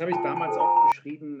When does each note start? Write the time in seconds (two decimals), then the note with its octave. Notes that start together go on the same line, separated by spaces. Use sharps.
0.12 F4 G5 A5
0.37 G5 A5
0.48 A4 C5
0.60 G#5 A#5
0.76 A#5